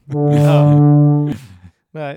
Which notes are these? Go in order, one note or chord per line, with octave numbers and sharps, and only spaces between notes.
D3